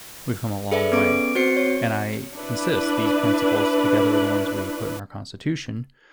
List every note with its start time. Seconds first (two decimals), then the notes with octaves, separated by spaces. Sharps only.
0.71 G#4 A4 B4 D5 E5
0.92 B3 C#4 D6 D7
1.35 C4 F#4 C5 C7 C#7
1.57 C#5
2.34 D4 E4 B4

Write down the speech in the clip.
We've come a long way. And I insist these principles, together with the ones we put in our Constitution